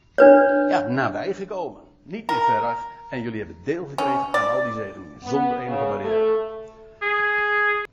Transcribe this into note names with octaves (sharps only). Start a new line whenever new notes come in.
D4 B4 C#5
A#4
C#4
D5
B3
C#3
A3
G#4